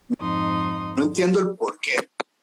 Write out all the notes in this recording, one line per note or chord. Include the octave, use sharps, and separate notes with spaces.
F2 G#2 D#4 C6 D#6